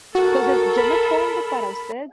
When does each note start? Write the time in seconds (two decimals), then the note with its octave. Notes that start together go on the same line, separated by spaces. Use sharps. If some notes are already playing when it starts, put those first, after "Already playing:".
0.15 F#4 A4 A#4
0.78 B5